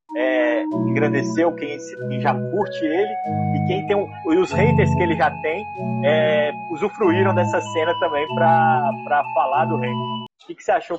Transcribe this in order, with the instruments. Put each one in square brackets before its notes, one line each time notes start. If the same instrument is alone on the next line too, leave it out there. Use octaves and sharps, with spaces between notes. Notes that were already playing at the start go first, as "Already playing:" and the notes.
[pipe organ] D#4
B2 F#3 A3 E4
B4
B2 G#3 B4
C#5
F#5
G#2 D#3 G#3
G#5
F#2 C#3 E3 A3 A5
A5
G#5
B2 F#3 A3
A2 G#3 A5
B5
B2 A3 A5
G#5
A5
B2 A3 A5
B5